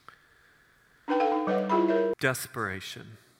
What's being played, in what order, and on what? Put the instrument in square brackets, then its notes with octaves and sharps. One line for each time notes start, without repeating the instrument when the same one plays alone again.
[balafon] D4 D#4 B4 G5
A4 F5 G5
D#4
G3 B4 C#5 D#5 E5 F#5
E4 F4 G#4 E5 B5
A#4 C#5 E5